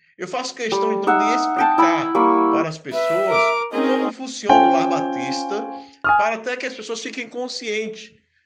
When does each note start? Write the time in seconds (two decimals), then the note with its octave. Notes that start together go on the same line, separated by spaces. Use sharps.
0.72 G3
1.07 D#4 E5 F#5
1.56 D#5 G5 A5
1.78 E4 G#5 B5 E6
2.15 G3 A#3 B5 C#6
2.92 B4 E5
3.27 A#4 D6
3.72 C4 C#4 D#4 G#4 A#4 D#5
4.49 C#4 F4 C5 G5 G#5
6.04 G#5 D#6 F6